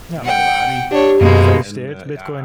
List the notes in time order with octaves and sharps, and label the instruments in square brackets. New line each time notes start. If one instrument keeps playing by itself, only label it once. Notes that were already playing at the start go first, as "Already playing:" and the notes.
[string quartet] F#5 G5
[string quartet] D4 C#5 [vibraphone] G4
[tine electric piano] F#2 [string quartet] B2 G#3 A#3